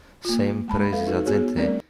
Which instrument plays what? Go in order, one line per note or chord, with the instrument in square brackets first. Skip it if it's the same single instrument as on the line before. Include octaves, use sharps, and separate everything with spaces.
[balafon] A#3 F4
G#3 A5 B5
A4 B4 E5 F5
D#4 F#4 A4
B3 F#4 G#4 C#5
G3 A3 C4 D4 A#4 D5